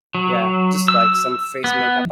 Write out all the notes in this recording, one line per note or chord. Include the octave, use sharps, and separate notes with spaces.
F#3
E6
B3